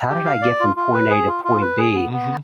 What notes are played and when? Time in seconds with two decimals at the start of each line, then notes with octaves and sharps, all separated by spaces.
0.09 G4
0.26 F5
0.42 D5
0.60 F4
0.76 F4
0.94 B4
1.10 G#4
1.28 F4
1.45 F4
1.62 B4
1.78 G#4
1.95 B3
2.12 B3